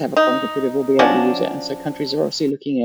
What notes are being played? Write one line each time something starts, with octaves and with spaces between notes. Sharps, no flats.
D#4
F3 F#3 C#4 D4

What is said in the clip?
have a quantum computer will be able to use it. And so countries are obviously looking